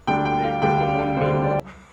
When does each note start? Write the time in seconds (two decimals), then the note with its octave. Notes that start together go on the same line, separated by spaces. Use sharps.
0.07 D2 D3 G3 D4 G5
0.25 G5
0.43 F5
0.62 D2 D3 G3 D4 G5
0.80 F5
0.99 F5
1.17 D2 D3 G3 D4 C5
1.44 D5